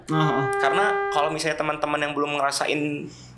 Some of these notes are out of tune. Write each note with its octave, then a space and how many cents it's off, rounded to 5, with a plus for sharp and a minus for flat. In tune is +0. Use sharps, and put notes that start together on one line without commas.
G4 +30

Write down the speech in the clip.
nah, Karena kalau misalnya teman-teman yang belum ngerasain